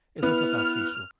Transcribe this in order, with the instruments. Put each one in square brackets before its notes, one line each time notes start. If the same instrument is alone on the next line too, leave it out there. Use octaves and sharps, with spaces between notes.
[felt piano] B3 [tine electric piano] E4 [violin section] F6